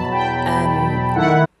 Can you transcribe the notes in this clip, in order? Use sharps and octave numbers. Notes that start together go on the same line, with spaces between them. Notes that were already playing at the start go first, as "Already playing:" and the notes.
Already playing: E2 B2 F#3 A5 B5
G5
D#3 A3 E4 F#5